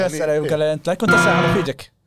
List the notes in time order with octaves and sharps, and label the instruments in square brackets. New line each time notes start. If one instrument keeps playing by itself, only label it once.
[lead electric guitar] F3 B4 [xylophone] F6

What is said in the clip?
يسال هني- قال أنت لا كنت تسأل عن رفيجك.